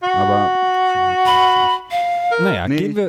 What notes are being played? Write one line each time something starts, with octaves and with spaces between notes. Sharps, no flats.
F#4
B5
F5
A#4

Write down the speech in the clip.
Aber ach ja, ich weiß es nicht. Naja, nee, gehen wir.